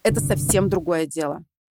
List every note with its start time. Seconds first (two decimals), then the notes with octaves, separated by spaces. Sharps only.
0.08 G1 C2 F#2 D3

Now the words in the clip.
Это совсем другое дело.